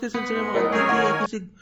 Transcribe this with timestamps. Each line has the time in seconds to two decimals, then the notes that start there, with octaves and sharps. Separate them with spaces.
0.15 B3
0.33 G#2 G#3
0.54 A2 B3 D#4 A#4 D#5
0.72 F#2 C4 G#4 A#4 C#5 G#5 C#6
0.88 D#3 E4 F#5 C#6